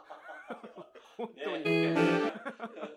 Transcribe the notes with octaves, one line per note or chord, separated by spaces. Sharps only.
E3 G#4
F3 D4 G4 A4